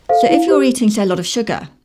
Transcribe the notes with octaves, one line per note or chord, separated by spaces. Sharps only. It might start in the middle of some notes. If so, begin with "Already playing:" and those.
A4 C5 F5
E4
G4 C5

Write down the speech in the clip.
So if you're eating, say, a lot of sugar,